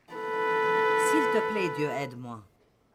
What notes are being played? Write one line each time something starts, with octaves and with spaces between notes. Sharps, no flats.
A4 B4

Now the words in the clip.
S'il te plaît, Dieu, aide-moi.